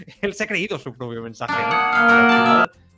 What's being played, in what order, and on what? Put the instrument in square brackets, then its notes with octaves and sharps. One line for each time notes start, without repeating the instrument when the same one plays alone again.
[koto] A#3 D4
[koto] F#5 [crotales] D#6 G#6
[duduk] A#3 [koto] B4 F5 [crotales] F6
[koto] F#4 A#4 [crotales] E6
[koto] D5 A5
G#3 E5